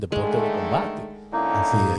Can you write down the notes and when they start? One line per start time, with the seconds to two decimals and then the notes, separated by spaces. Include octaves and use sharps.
0.12 D3 D#3 G#3 A3
1.33 D3 A#3 C#4 D#4 E4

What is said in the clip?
deportes de combate. Así eh,